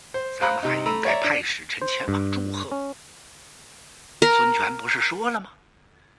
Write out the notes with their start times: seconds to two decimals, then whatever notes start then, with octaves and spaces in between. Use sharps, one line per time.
0.14 C5
0.41 C5 F5 A#5 B5 F#6
0.63 C3 D#4
0.86 A3 A#5 B5 E6
1.05 C#5 D5 E5 A#5
1.24 D4
1.82 C5
2.08 G2
2.72 C#4
4.22 A#4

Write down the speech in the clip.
咱们还应该派使臣前往祝贺。孙权不是说了吗？